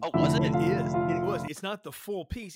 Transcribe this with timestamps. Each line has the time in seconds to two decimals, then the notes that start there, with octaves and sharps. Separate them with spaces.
0.14 F1 F2 D3 A3 E4 E5
0.53 F4 F5
0.94 F4 F5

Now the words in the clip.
Oh, was it? It is. It was. It's not the full piece.